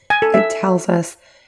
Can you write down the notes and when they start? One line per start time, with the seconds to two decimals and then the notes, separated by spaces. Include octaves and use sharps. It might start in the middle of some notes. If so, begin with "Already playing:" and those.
0.10 G#5
0.22 A4
0.34 E5